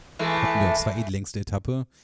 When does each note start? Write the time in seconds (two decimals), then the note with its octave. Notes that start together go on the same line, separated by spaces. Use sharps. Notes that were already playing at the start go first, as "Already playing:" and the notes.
0.19 E3 G#3 A3